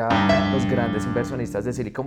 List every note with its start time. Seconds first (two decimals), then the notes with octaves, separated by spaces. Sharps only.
0.10 G2 D#4
0.29 C#2 F3 D4 E5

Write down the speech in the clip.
a los grandes inversionistas de Silicon